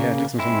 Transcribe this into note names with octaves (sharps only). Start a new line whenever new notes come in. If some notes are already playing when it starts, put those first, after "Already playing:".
Already playing: C#3 A#3
G#3 C4 E4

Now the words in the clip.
her liksom som,